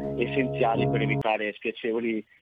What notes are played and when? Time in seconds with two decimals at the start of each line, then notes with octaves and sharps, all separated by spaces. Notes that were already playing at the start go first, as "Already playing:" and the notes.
Already playing: C#2 C#3
0.74 C#2 C#3